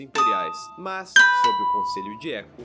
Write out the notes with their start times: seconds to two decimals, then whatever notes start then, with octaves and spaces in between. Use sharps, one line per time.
0.15 A5 D#6
1.16 B4 B5 G6
1.44 B5